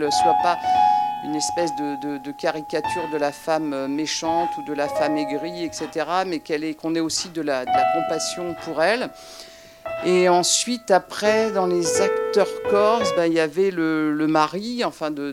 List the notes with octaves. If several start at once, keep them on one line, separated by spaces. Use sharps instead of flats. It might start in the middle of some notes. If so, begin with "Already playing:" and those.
G#5
F#5
G#5
A5
F#5
G#5
A5
G#5
C#5
D#5
F#5
E5
E5
A4
B4
A4
B4
C#5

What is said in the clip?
ne soit pas une espèce de, caricature de la femme euh, méchante ou de la femme aigrie, etc., mais qu'on ait aussi de la, compassion pour elle. Et ensuite, après, dans les acteurs corses, ben, il y avait le, mari, enfin, de,